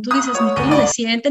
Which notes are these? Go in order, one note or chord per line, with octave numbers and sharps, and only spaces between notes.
D#6
C#5
D2
D5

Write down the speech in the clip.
tú dices, ni cómo se siente,